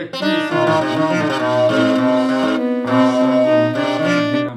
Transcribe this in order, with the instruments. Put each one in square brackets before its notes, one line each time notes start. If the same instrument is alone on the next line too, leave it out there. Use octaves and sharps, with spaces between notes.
[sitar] C4
[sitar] D4 [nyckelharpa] D#4
[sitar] D#3 [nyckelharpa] F4
[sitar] D#3
[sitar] C3 [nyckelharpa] D#4
[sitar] D#3
F3
D3
C3
B2
[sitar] G#2 [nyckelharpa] C4
[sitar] B2
C3
G#2
[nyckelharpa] B3
[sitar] B2 [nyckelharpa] C4
[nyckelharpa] C4
D#4
[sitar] C3 [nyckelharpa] D4
[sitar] D#3
[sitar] F3 [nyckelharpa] D4